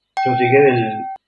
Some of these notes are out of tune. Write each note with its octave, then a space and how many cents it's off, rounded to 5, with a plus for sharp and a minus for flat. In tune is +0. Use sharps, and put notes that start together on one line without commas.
G5 -25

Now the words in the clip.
Yo llegué del,